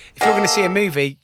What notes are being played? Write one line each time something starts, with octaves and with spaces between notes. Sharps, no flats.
A#3 G#4 A4 D#5 F#5 G#5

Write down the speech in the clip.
If you're going to see a movie,